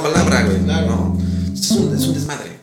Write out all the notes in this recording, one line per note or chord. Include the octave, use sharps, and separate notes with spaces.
F2 C#3 G3
A3
G2 D3 G#3
C4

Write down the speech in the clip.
palabra, güey. claro. ¿no? Es un, es un desmadre.